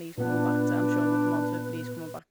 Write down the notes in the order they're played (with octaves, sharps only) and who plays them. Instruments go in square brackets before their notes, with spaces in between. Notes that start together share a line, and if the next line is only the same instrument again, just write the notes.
[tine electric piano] A#2 B3 [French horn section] D4 [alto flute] B4